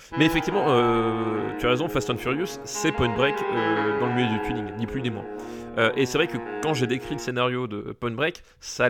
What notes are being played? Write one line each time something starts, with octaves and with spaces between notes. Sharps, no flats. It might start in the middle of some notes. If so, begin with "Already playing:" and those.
E3
D#3
B2
A#2
G#2
G#2
G#2
A#2
C#3
G#3
A#3
G#3
G3
E3
C#3
B2
G#2
G#2
A#2
G#2
A#2
B2
A#2
G#2
A#2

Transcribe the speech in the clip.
Mais effectivement, euh, tu as raison, Fast and Furious, c'est Point Break euh, dans le milieu du tuning, ni plus ni moins. Euh, et c'est vrai que quand j'ai décrit le scénario de Point Break, ça a